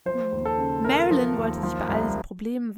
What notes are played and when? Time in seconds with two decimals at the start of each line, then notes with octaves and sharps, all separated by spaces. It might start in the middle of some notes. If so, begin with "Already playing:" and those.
0.06 F3 C5
0.32 D#2
0.45 A4
0.58 C#3
0.84 A3 A#4
1.11 F3
1.37 D#2
1.63 F3
1.89 C2